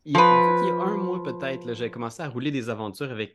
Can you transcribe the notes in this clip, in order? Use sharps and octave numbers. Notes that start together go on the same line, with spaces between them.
F3 B4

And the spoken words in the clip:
en fait, il y a un mois peut-être, j'ai commencé à rouler des aventures avec